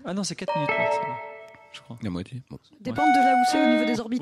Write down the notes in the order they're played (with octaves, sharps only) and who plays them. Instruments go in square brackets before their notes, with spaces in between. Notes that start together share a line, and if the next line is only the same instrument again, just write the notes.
[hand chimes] D5 A#5
[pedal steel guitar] A4 E5
[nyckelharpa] F#5
D#4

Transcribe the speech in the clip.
Ah non, c'est 4 minutes Mars, voilà. Je crois. La moitié. Bon. Ça dépend de là où c'est au niveau des orbites.